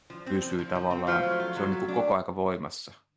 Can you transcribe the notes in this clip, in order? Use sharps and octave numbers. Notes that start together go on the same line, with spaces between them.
F3
C4
F3
F3
F3
C4
F3 A3
F#3
F4
F#3
A3
D4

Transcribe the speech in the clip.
pysyy tavallaan, se on niin kuin koko aika voimassa